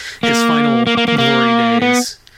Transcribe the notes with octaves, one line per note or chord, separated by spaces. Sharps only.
A#3
A#3
A#3
A#3
A#3
B3